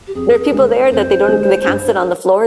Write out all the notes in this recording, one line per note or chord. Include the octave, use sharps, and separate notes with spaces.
G4
F2 G#4
D3 G#3
F2 C5
D3 G#3
G2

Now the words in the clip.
There are people there that they don't, they can't sit on the floor.